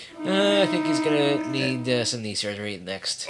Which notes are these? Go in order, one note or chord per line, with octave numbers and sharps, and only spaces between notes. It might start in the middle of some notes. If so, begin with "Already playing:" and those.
D#4 E4